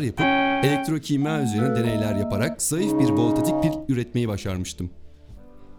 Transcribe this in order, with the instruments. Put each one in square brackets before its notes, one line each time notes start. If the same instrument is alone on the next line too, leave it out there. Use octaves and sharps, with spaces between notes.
[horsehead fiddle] C#4 G5
[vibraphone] A3 F#5
A3 F#4 A4 B4 F5 E6
A#3 D#5 E5 E6
[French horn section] C#3 D#4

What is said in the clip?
yapıp elektrokimya üzerine deneyler yaparak zayıf bir voltatik pil üretmeyi başarmıştım.